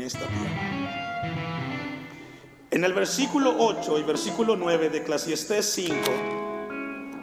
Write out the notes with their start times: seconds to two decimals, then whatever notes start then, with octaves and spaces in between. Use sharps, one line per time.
0.15 E4
0.30 G#2
0.44 E3
0.56 G3
0.72 C#4
0.86 F5
1.23 E3
1.36 E3
1.58 C3
1.70 D4
3.06 F3
3.22 A5
3.42 D#4
3.61 E3
3.77 F5
3.96 G#4
4.15 E4
4.29 F5
4.61 F#5
4.74 B4
5.90 G#3 E4 F#4
6.70 C#4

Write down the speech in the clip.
esta tierra. En el versículo 8 y versículo 9 de Eclesiastés 5,